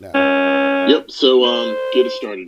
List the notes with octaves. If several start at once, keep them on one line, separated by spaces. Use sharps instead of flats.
C#4
C5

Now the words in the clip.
now. Yep. So um, get us started,